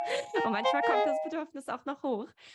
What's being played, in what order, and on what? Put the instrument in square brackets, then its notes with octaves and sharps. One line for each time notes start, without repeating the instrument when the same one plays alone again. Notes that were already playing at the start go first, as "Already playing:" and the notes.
Already playing: [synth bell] F5 G#5
[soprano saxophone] A#4 [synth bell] G5 A#5
[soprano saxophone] C5 [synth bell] F5 G#5
[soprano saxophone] A#4
[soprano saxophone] G#4 [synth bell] D#5 G5